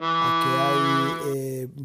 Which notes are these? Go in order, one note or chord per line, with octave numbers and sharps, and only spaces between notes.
E3